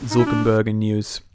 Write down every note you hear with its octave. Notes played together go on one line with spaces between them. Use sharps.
D#4
E4
D4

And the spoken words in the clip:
Zilkenberg, and News.